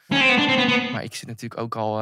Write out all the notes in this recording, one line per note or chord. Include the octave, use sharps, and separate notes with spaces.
C#4
C4
B3
D4
C4
B3
B3